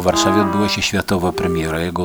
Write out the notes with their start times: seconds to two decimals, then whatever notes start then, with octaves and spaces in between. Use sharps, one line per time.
0.11 G#3 E4
0.42 G3
1.33 G4